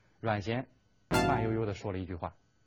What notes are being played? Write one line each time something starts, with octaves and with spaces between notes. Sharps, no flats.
A1 G2 B2 F5 A5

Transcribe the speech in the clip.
阮咸慢悠悠的说了一句话，